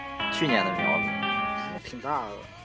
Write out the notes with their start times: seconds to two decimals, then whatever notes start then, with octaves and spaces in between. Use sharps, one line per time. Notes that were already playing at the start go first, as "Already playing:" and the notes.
Already playing: C#4
0.20 G#3 E4
0.49 E3 F4
0.78 G#2 G4
1.08 C#4
1.23 G4
1.39 G#3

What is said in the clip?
去年的苗子，嗯，那挺大的。